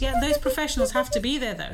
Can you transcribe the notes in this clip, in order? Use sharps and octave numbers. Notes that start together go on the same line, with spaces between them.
F5
D5
C5
C5
D5
D5